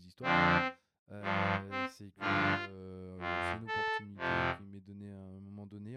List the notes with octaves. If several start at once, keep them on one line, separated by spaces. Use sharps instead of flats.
F2 D3 F3 C4
G2 F3
C4
G2 D3 F3 F4
F2 F3
A4
F2 C3 F3